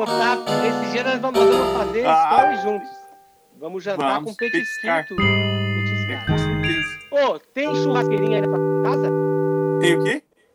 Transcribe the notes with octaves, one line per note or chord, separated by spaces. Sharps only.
A#3 D#4 F#4
D3 G#3 B3 D4 F4 G#4
G2 G3 A3 G4 D#5 G5
C2 F3 E4 G#4 A#5 D#6
G5
A6 D#7
G#2 G3 D#6 C7 F#7
F#1 D#3 G#3 G6
G#6 D7 F7
D#3 D4 G4 B4